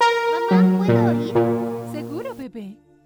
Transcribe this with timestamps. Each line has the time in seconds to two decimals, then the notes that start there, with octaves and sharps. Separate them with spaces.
0.01 A#4
0.51 F#3
0.88 A#2
1.35 A#2